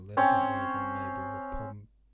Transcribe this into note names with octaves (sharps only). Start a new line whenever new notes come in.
C4 C#4